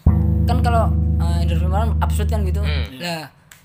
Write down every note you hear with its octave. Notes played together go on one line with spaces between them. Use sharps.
D#2 G#2 E3